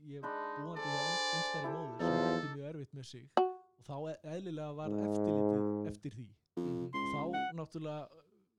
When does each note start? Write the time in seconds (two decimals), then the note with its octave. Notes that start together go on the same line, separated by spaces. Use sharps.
0.23 G#3 D4 D#4 B5
0.76 D4 A4 C5 D5 G#5
1.64 E4 G4 A4
2.00 E2 F3 F#3 D#4 A4
3.37 F#4
4.85 G#2
6.57 F2
6.94 C#2 C6
7.34 F#5